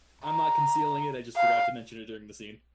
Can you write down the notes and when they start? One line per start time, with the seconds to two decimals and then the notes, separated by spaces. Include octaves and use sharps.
0.26 A#5
1.36 F5